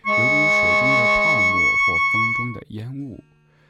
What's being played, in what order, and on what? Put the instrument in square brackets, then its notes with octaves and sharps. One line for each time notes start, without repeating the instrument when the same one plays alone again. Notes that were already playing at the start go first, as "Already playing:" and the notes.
[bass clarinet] G#3 [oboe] C#6